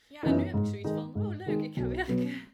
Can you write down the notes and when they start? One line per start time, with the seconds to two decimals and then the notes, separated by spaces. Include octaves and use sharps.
0.23 F#2 E3 B3 D#4
0.54 G#2
0.84 D#3 G#3 D#4
1.15 G#2
1.46 D#3 G#3 D#4
1.77 B1
2.08 B2 F#3 B3